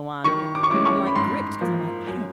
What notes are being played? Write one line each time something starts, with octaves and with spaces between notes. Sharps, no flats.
D#3 C#6
D6
C#6
G#3 C#4 E4 D6
C#6
B5
G#2 C6
F3 A#3
F#2